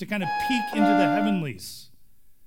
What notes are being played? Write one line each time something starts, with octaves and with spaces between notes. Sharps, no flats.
G#5
D4 F5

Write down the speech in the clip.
to kind of peek into the heavenlies.